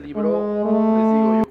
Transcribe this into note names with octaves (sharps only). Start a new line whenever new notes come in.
G#3
A3